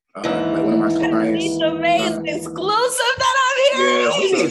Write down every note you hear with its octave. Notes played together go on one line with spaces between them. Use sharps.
D#2 G#2 E3